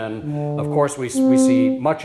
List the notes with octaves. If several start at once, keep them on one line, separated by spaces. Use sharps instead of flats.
D3
C4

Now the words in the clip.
And of course, we, we see much